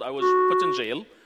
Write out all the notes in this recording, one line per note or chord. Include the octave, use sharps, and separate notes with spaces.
F#4